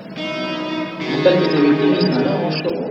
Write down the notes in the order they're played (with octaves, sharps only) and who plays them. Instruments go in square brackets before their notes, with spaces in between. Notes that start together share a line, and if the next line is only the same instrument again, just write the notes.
[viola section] F#3 B3 E4 [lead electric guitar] D#4
[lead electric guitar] D#3 [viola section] D#4 F#4 G#4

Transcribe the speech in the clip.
Y está el que se victimiza, no, yo